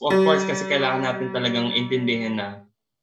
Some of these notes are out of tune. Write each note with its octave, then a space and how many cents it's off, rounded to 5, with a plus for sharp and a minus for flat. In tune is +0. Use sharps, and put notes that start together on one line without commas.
G3 -45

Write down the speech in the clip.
Of course, kasi kailangan natin talagang intindihin na